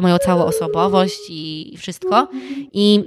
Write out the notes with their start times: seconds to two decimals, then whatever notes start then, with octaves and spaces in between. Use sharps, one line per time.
0.18 C#5
0.26 C5
0.34 B4
0.42 A#4
0.50 A4
0.66 G#4
0.80 G#4
2.02 F#4
2.32 C4
2.48 C#4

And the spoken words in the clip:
moją całą osobowość i, wszystko. I